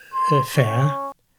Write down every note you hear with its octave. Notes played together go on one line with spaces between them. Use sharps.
C6
C#4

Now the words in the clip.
øh, færre.